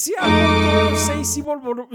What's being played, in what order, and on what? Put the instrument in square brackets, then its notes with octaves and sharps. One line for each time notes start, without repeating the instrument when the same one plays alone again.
[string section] F2 G#3 A3 D#4 D6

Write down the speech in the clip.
sí Armor Core 6 sí, volvo-